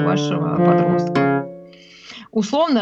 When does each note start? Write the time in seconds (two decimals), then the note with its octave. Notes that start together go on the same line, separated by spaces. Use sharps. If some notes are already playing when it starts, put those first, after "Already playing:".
Already playing: D3
0.54 F3
1.15 C#3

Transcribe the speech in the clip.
вашего подростка условно